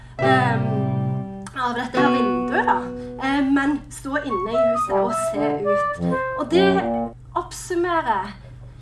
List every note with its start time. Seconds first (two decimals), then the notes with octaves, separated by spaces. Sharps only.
0.19 A2 C3 G3 G4 E5
1.95 B3 F#4
4.31 C#6
4.54 E5
4.75 D#6
4.89 G3
5.09 E5
5.33 D3
5.66 D5
5.96 F2
6.11 C5
6.49 F#2
6.79 A#2